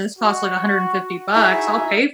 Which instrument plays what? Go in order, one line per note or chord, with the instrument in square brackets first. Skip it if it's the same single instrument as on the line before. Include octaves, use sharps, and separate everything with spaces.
[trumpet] F#4
[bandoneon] D#4 G#4 E5 [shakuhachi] E4 [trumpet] F#4